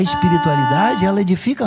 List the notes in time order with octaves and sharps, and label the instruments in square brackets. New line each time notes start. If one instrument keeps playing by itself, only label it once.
[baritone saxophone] D4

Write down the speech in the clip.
espiritualidade, ela edifica